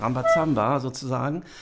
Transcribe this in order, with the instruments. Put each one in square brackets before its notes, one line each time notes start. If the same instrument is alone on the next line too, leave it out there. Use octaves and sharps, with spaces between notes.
[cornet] E5